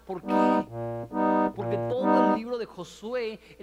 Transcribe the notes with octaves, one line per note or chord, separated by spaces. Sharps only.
G3 B3 D#4
A#2
G3 B3 D#4
A#2
G3 B3 D#4